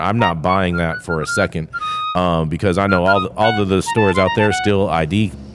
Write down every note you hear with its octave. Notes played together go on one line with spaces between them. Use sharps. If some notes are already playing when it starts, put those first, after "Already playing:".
A#5
C#6
F6
F#6
F6
D#6
F6
F6
D#6
F6
F6
D#6
F#5
A#5
A5
C6
A#5
A5
F#5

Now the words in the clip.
I'm not buying that for a second um, because I know all the, all of the stores out there still ID